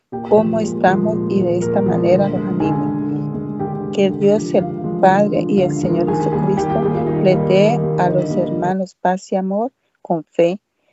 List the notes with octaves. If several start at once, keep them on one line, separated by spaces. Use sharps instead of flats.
A#2 G4 G5
F3 G#3
A#2 G#4
F3 G#3
A#2
F3 G#3
A#2 A#4
F3 G#3
D3
G#3
D3 G#4 G#5
G#3
D3
G#3
D3 G4 G5
G#3
D3
F3 G#3
D3 F4 F5
F3 G#3
D3
F3 G#3
D3 F4 F5
F3 G#3 A#4
D#3 G#4 G#5
G3 A#3 G#4 G#5
D#3 G4 G5
G4 G5
G3 A#3 G#4 G#5
F4 F5
D#3 D#4 D#5
G3 A#3
D#3
G3 A#3
D3 D#4 D#5
G3 A#3
D3